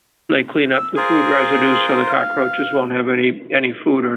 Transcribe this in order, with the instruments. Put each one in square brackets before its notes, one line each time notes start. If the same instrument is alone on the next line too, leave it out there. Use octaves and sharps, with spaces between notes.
[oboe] E6
[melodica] F4 A#4 C5 [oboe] G#4
[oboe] F5